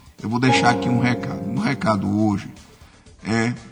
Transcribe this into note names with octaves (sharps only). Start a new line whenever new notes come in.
G2 F3 C4 C#4 A#4 G#5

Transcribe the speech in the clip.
eu vou deixar aqui um recado. O recado hoje é